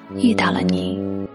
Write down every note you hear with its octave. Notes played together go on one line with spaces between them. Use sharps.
G2
F#2
G2